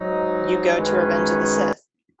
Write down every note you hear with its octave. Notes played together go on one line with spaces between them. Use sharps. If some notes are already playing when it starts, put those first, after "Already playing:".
Already playing: G#2 F#3 D#4
F#2 D#3 G#3 C#4 B4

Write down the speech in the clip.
you go to revenge of the sith